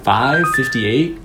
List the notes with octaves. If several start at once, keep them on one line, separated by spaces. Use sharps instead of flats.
F6
G6
D#6
A6